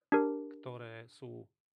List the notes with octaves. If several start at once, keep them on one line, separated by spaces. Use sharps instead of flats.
D4 G4 A#4